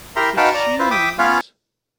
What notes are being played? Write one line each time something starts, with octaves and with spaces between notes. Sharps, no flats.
E4 G4 A#4 E5 A#5 C6
D#4 F#4 B4 F5 G5 A5
D5 A#5
E4 F4 B4 C5
E5 G5 D6 D#6
B3 C#4 F4 B4 C#5 F5